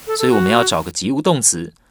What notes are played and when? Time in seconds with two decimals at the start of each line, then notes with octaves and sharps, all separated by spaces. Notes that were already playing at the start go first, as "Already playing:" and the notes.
0.07 A4
0.18 A4
0.30 F#4